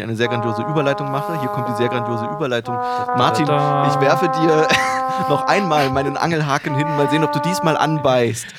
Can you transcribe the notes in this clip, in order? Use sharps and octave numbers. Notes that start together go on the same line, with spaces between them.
G#3
B3
B3
C4
D4